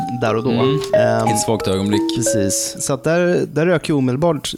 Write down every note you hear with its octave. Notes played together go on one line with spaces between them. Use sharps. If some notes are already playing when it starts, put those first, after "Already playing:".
Already playing: C#4
G#4
G4
D#5
G#5
A#4
E4
C#5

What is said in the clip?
där och då. Mm. I ett svagt ögonblick. precis. Så att där, där rök ju omedelbart